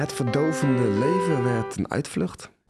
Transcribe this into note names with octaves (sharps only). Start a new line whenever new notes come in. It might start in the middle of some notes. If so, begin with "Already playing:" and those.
Already playing: G4
C4
G3
B4
G4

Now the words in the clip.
het verdovende leven werd een uitvlucht.